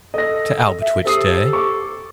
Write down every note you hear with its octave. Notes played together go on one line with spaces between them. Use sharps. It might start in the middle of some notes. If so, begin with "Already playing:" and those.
A4 D#5 A#6
E5
G4 A4 C5 D#6 C7
C#6 D6